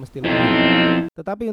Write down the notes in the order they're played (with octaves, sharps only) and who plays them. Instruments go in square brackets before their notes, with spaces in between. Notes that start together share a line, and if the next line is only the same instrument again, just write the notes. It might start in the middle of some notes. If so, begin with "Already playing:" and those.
[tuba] B1 [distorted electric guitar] F2 F3 [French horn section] A3 A#3 C4 [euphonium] E4